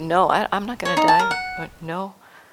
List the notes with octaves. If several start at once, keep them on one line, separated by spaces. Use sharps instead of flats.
C#5
D#4
A5
A#4
F#5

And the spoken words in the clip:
No, I, am not going to die. No,